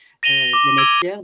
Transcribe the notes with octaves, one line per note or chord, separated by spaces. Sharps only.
A#6 D#7 F7 G7
F7
D6
D6 E6 G#6 D7 F7 G7